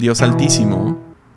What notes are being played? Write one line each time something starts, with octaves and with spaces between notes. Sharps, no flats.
B2 E3